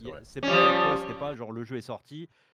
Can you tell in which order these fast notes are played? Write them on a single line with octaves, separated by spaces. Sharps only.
C#4 G3 F3